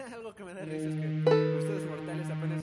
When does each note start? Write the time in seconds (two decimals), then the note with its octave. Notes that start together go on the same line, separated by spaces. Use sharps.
0.57 D#3
1.27 A4 B4